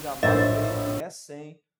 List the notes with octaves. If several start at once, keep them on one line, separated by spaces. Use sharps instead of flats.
A#1 A2 A#4 C5 D#5 E5